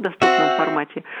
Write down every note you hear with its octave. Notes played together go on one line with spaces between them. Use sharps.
C4 F#4 E5 F#5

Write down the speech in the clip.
доступном формате,